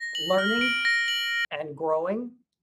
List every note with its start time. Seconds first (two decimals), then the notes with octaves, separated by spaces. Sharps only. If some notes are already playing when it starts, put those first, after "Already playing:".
Already playing: A#6
0.15 F#7
0.38 F6
0.61 D7
0.85 A#6
1.08 F#7